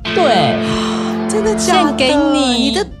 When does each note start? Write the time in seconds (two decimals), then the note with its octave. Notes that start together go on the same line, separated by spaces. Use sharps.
0.05 F3 A3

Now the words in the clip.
对，真的献给你你的。